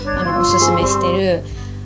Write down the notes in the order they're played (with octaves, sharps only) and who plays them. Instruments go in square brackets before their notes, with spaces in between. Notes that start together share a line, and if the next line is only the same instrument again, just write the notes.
[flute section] D4 C#5
[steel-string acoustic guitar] F4 [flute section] C6 C#6 E6
[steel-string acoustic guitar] F3 G#4
G3 C4 G4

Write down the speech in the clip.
あのおすすめしてる